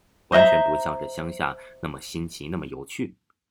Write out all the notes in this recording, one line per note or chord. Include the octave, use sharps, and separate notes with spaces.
C5 D#5 E5 A#5